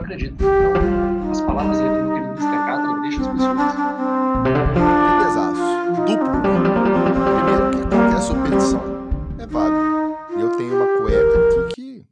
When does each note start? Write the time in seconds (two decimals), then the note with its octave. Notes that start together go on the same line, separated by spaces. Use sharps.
0.01 F3
0.21 D#3
0.40 D3 G4
0.60 D#3
0.75 F3
0.80 G3 F4
1.19 D#4
1.48 G#3
1.59 G3 D#4
2.38 D4
3.17 G3 C4
3.37 C4
3.57 D4
3.77 D4
3.96 C4
4.35 A#2
4.45 C3
4.55 D3
4.66 D#3
4.76 F3 D4
5.55 F4
5.94 F4
5.98 D#4
6.22 C4
6.34 F3 D4
6.44 G3
6.54 F3 C4
6.65 G3
6.73 F3 A#3
6.85 G3
6.93 F3 C4
7.06 G3
7.13 F3 C4
7.26 G3
7.37 F3
7.47 G3
7.58 F3
7.85 F3
7.92 G3 A#3
8.12 A#3
8.31 G#3 C4
8.45 F3
8.52 G3 C4
8.71 F3
9.11 D3
9.30 D#3
9.50 D#4
10.29 F4
10.69 G4
11.09 D3 A#4
11.35 F3